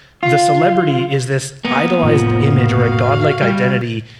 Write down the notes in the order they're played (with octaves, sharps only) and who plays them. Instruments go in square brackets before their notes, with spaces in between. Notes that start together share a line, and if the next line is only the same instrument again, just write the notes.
[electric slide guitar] F4
[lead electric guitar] A#3 B3
[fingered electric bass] F1 A2 D#3 [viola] F3
[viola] F#4 F5
[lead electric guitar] G3